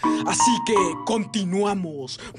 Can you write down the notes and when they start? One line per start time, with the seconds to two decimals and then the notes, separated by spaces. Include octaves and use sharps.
0.03 A#3 D#4 G#4 B5 C#6
0.40 A#5 C6
0.76 D4 G4 B5 C#6